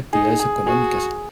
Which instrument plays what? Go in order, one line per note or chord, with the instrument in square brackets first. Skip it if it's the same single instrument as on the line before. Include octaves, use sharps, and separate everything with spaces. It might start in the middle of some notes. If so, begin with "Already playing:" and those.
[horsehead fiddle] D#4 [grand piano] G#4
[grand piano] G#4
[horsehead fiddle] F#4 [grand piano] G#4